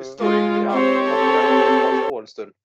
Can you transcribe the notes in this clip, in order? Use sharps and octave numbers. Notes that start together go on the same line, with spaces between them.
G#3 F4
C4 G4 C5 C#5
A4